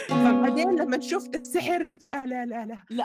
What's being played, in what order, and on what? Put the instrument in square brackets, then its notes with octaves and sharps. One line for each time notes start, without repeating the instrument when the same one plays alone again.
[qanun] B3 C#4 F5